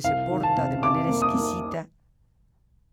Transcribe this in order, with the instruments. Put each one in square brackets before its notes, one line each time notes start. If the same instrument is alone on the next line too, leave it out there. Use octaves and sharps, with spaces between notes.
[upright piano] C2 F5
D#3
A5
C3
C3 D6
A#3
D#6
A#3